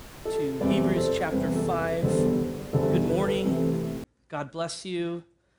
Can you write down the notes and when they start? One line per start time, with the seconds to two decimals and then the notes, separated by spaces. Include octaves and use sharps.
0.25 A4
0.61 E2 C3 G3 C4 B4 D5
0.96 A4 C5
1.31 E2 C3 G3 C4 B4
1.55 A4
1.79 B4
2.02 E2 D3 G3 B3 A4 C5
2.73 E2 D3 G3 B3 A4 C5
3.09 B4
3.19 A4
3.28 B4
3.44 C3 E3 A3 C4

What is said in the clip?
to Hebrews chapter 5? Good morning. God bless you.